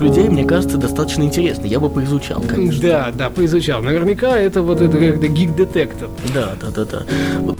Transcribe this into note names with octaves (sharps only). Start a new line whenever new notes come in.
E2 C#3 G#3 C#4
B1 A#2 A#3
F#2 E3 A#3
F#1 F#2 D#3 F#3 C#4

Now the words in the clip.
людей, мне кажется, достаточно интересно, я бы поизучал, конечно. Да, да, поизучал. Наверняка это вот это как-то гиг-детектор. Да, да, да, да. Вот,